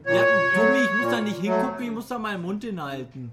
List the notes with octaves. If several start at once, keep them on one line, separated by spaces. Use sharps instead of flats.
A#2 C#5
F#3 A3
A#2
F#3 A3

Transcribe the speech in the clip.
Ja, Dummi, ich muss da nicht hingucken, ich muss da meinen Mund hinhalten.